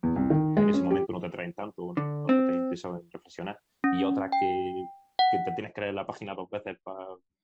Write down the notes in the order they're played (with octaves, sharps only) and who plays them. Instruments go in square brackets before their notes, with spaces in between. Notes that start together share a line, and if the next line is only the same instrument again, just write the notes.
[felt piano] E2
C2
D#3
G#3
C#4
G4
[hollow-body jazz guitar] D3
C4
[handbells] C#4
G5
F#5